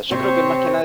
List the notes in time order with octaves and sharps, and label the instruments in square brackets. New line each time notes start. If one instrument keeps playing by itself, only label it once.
[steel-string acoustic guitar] C3 [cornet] C4 [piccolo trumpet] C5 [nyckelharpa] C#5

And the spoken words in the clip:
Yo creo que más que nada